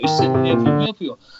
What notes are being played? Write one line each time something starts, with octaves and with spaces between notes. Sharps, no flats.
D#3
C3
C3
A#2
D3